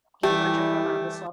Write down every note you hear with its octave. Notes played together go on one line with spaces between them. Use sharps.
E3 G3 A3 G4